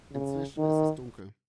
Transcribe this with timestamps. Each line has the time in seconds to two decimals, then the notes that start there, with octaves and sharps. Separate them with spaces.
0.12 C#3
0.58 D#3